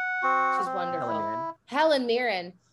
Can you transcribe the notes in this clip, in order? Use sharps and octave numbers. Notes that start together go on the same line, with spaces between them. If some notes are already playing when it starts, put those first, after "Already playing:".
Already playing: F#5
C4 F#4
C4
E4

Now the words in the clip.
She's wonderful. Helen Mirren. Helen Mirren.